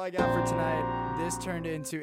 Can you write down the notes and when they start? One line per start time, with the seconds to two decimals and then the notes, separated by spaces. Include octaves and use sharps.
0.18 A#1 C4 F#4 G4 C5 A#5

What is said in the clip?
I got for tonight. This turned into